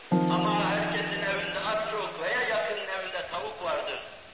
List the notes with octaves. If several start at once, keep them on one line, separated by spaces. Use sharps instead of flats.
D#3 F3 C4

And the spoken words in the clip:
Ama herkesin evinde az çok veya yakının evinde tavuk vardır.